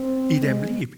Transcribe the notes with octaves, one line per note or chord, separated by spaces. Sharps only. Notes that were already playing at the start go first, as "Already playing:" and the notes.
Already playing: C4
G#3